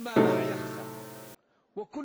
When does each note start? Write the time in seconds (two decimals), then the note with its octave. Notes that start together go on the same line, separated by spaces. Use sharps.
0.16 A2 C3 F#3 A3 D#4 A4